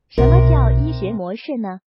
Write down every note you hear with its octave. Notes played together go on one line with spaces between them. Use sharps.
B1 C3 A#4